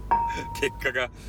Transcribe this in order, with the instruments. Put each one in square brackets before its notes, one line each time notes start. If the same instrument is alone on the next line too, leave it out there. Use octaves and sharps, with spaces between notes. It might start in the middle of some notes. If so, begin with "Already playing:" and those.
[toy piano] A#5